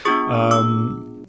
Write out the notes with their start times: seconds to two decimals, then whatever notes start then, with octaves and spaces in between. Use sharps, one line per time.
0.05 B3 D4 F4 G#4 C#6 D#6
0.51 D6 E6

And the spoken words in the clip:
ähm,